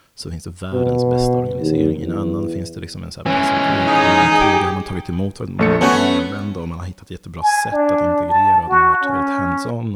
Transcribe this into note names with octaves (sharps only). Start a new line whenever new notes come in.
B2
D#2
E2
E3 G#3 C#4
D#4 G#4
G4
A#1 A3 C#7
A3 B3 C#4 F#4
G#5
D4
A5
F#4
C#4